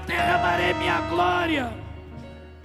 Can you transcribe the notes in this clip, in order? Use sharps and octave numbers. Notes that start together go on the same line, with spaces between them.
D2 G#2 C#3 D#4 A#4 E5 F5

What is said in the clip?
derramarei minha glória,